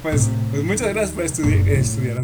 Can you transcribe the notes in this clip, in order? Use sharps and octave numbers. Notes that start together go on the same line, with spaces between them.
A2 C3
D#2
F#1 A#2
A2